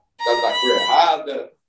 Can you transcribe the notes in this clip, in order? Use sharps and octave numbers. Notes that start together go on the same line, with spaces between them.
A#5
B5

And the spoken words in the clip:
tá da cor errada,